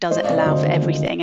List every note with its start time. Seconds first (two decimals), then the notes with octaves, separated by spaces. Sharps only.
0.11 G#3 C5 D#5
0.24 D5 F5
0.29 C3
0.38 C5 D#5
0.46 D2
0.51 C5
0.64 D#3 C5
0.82 G#3